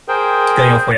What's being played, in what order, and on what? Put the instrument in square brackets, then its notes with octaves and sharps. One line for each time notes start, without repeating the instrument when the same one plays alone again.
[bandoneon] G#4 A#4 C5 G5